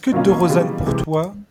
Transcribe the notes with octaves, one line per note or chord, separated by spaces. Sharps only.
B2 F#3 A#3 C#4 F4
C#3 E3 G3 B3
C3 E3 G#3